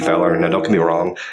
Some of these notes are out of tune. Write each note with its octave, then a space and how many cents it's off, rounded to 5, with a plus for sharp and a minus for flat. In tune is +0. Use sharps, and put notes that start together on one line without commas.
D#3 +45 F4 -40 F5 +0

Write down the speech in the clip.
Fowler, and now don't get me wrong,